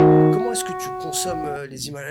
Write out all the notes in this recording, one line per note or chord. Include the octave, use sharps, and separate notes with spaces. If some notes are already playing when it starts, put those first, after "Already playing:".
Already playing: D#3 F#4